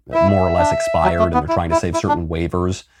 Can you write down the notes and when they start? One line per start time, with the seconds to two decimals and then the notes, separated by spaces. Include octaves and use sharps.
0.13 E4 E5
0.58 D4
1.03 F#3
1.19 A3
1.34 B3
1.49 E4
1.71 E4
1.94 E4
2.08 D4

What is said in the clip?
more or less expired, and they're trying to save certain waivers